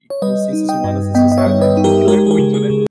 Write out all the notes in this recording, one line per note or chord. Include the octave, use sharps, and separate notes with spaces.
C#5
G3 B4 D#5
D#4
D#5 G5
G2
B3 D#5 G5
D#5
C#5 E5
G3
B4 D#5
D#4
G4 A#4
G#3 G4 A#4
G#4
G4 A#4
C#3
G#4
C#3